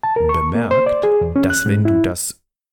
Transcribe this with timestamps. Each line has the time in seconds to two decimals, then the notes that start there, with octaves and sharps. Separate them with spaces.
0.03 A5
0.16 A#4
0.29 C#6
0.55 A#3
0.71 C5
0.86 D5
1.03 G#4
1.21 E2
1.36 C#4
1.50 F#6
1.66 G#2
1.85 E4